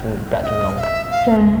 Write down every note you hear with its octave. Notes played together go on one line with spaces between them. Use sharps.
E5
D#5
F5
E5
F5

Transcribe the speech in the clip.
ប្រាក់ចំណូលចា